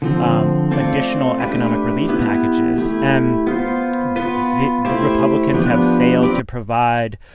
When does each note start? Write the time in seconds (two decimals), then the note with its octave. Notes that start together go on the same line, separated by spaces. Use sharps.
0.02 D3 F3 C4
0.71 A3 C4 F4 A4 D5
1.40 A3 D4 G4 B4
2.09 B3 E4 G4 B4
2.78 A3 E4 G4
3.47 B3 F4 C5
4.16 B3 F4 B4
4.85 A3 E4 G4 C5
5.54 F3 B3 D4 G4 B4
6.22 C4 G4 B4 D5